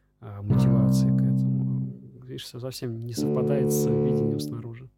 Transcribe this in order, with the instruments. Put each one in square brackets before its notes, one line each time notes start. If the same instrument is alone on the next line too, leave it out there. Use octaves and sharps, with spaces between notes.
[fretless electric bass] C3 G3
[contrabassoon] D2